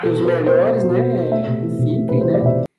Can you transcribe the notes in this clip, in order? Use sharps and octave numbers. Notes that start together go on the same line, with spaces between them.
B2 A4
B2
B4
B3
C5
B3
B2
B2
B3
B3
A3 E5
C3
E3
C3
A3
C3 B4
C5
E3
D5
C3 E5